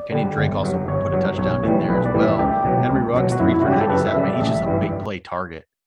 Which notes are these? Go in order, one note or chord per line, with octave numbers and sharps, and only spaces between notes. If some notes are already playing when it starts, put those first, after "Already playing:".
Already playing: D5
D3 G3
G1
G2 F#3
G1 C#5
G2 F#3
B1 C#5
A2 E3 G3
B1 B4
D5
A2 E3 G3
E5
C#2 G4
B2 F#3
C#2
B2 F#3
F#4
F#2 E4
E4
C#3 G3 F#4
G4
A4
F#2 B4
E5
C#3 G3
D5
A1 E5
G2 E3 G3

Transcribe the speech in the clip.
Kenyan Drake also put a touchdown in there as well. Henry Ruggs, three for 97. Man, he's just a big play target.